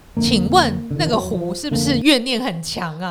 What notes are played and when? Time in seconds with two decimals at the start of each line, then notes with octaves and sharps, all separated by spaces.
0.17 F2 D3 A#3
0.91 D3
0.99 D#3
1.07 F3
1.13 F#3
1.33 F3
1.71 F2 D3 A#3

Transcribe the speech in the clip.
请问那个湖是不是怨念很强啊？